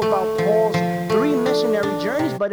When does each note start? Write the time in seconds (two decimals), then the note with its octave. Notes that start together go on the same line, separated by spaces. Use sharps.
0.02 A3
0.38 F3
0.74 F3
1.10 A3
1.46 D4
1.83 D4
2.19 C3